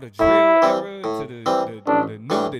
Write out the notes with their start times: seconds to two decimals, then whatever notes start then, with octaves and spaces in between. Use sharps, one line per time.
0.19 A2 E4
0.62 E3 G3 C4
1.04 A2
1.46 E3 G3 C4
1.87 A1 D4
2.30 A2 E3 G3 D4